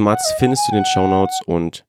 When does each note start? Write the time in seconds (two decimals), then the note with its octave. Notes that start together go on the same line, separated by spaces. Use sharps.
0.09 F#5
0.25 D#5
0.40 F#5
0.56 G#5
0.72 F#5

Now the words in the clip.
Mats findest du in den Show Notes und